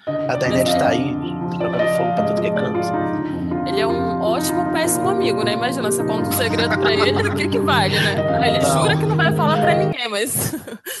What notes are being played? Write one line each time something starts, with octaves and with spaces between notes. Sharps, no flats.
D3 D#5
D3
D5
F2 D#5
D#5
F2 F5
D#5
D3
D3
F3
F3
F3 D5
D5
F3 D#5
F3 F5
G#2 D#5
F3 D#5
G#2 D5
F3 F4
F3 D#4
D3
F2
D3 F4
F3 G4
F2 F4
F3
F3 F4
D#4
F3 F4
F3 D#4
A#2 F4
F4
A#2 G4
A#2 F4
A#2 F4
F3
A#2 G4
F3 D#4
G2 F4
F3
D#4
F3 F4
F3 G4
G2 G#4
G2
G2
G2
D#3
D#3
D#3
D#5
F2 F5
F2 D#5
D#3
D#3
D#3
G#2
G#2
F5
D#3 D#5